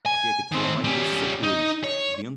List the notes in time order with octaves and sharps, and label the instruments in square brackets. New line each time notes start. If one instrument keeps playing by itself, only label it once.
[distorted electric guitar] G#5
D#3 C4
G3 C#4
D#4
C#5